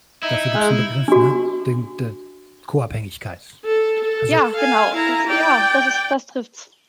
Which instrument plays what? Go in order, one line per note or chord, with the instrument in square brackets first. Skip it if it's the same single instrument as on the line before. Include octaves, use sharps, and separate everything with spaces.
[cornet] D#4 [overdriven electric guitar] E4 [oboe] E5
[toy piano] D4 F#4
[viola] A4
A4
F5 G#5
E4 A#5
D5 G5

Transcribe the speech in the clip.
Dafür gibt es ähm, einen Begriff, ne? Den, der Co-Abhängigkeit. Also, ja, genau. Das, ja, das ist, das trifft's.